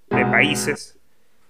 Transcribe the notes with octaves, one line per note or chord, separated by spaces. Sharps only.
C2 B2 G#3